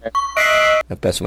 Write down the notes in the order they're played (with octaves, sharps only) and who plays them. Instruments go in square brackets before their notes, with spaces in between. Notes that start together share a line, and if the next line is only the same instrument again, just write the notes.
[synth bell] C#6
[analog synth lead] D#5 [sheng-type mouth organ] E5 F#6 [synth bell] B6 C7 D7